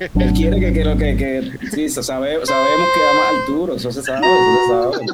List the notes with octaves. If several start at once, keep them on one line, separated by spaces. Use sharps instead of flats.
G#1 F#3 D4
C5
F#4 A#5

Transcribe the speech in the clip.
Él quiere que, que lo que, que sí, sabe- sabemos que ama a Arturo, eso se sabe, eso se sabe.